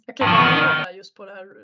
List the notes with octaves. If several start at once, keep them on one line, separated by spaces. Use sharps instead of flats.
G2
F3
C#3
B3
D#3